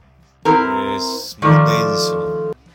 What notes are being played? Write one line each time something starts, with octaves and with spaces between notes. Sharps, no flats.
C4 E4 A#4
D#3 F3 A3 D5